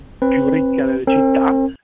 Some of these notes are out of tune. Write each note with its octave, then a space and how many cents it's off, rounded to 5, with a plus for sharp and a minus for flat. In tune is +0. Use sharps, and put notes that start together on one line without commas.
C4 +30 B4 +0
C4 +40 A#4 -30